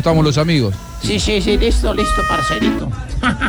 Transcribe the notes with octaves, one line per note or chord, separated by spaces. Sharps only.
F2
B3
D#5
A3 C#4 E4